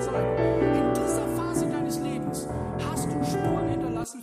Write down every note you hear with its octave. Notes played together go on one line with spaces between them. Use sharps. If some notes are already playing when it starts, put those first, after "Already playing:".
Already playing: B1 B2 G4 A4 B4
B1 A4 D5
B1 E4 A4
B2 D4 G4
B2
B2 E4
B2
D3 E4
D2
D2
D3
E1
E1
D3
D3
G4
A1 E4
A1